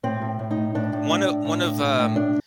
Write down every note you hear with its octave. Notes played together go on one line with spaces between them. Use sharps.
A2 C4
A2
A2
D#4
A2
A2 D4
A2
A2
A2
A2
A2
A2
A2
A2 D4